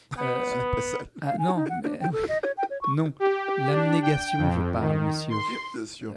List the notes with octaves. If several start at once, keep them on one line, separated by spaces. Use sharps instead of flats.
B3
F5
G#5
D#4
F#5
D4
G5
A4
D#5
C#5
G5
C#5
C#6
G4
D4
G5
F2
D#3
C6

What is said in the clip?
euh, Ce n'est pas ça, ah, non, mais, non, l'abnégation, je parle, monsieur. bien sûr.